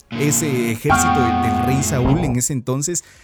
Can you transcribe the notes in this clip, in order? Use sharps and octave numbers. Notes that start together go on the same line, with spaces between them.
A#2 D3
F2 A2 G#3 B3 G5 C#6 F6
E1 B1 E2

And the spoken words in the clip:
Ese ejército del rey Saúl en ese entonces